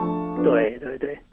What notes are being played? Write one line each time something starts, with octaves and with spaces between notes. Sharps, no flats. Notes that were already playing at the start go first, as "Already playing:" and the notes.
Already playing: F3 A3 D4 A5 C#6
F3 B3 D4